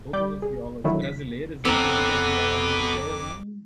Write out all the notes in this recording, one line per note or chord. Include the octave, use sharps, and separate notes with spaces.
G3 D5 B5 D6 G6
G#4
D3 D#3 F#3 A3 E4
B6
F2 B3 C4 F#4 A4 A#5 D6